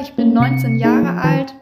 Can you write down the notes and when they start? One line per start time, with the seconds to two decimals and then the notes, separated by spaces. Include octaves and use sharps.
0.18 A#3 C#4
0.40 C3 C#7
0.84 A#3 D#4 G#4
1.03 F3
1.24 D#3 F3 B4 A5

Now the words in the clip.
ich bin 19 Jahre alt,